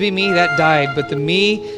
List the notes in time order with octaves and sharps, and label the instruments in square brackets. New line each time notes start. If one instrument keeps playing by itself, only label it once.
[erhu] F5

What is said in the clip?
be me, that died, but the me